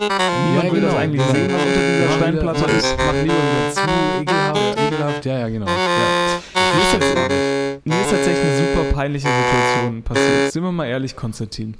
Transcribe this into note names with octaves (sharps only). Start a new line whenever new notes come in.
G#3
G3
F#3
F3
C3
C#3
C3
C#3
C#3
D3
C#3
D3
A2
C3
C3
C#3
D3
G3
F#3
F#3
G3
G#3
A3
D#3
D3
F3
F#3
F3
F#3
F3
F#3
C#3
C3
C#3
B2
D3
C#3
B2
C#3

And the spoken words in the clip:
Niemand Ja, will das genau, eigentlich genau. sehen, was unter dieser Mach Steinplatte wieder, mach, ist. Mach lieber wieder zu, ekelhaft, Ja. ekelhaft. Ja, ja, genau. Ja. Ich verstehe das jetzt- auch nicht. Mir ist tatsächlich eine super peinliche Situation passiert. Sind wir mal ehrlich, Konstantin.